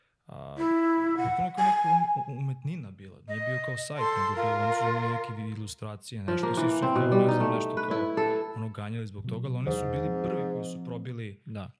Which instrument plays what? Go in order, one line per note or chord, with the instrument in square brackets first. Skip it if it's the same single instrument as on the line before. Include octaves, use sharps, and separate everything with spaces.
[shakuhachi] E4
F#5
G#5
[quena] D#5
[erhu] A4 [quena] C6
[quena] F4 [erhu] A#4
[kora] F3
A#3
E3
C4
B2
G3
D#4
A3
B4
E4
A4
[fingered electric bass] B2 F#3
[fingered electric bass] E2 E3 [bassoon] G#2
[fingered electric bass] F3 C4